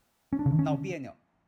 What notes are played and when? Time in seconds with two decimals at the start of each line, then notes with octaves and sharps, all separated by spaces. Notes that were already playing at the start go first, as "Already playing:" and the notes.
0.33 C#4
0.39 D4
0.46 C#3
0.52 D#3
0.59 C#4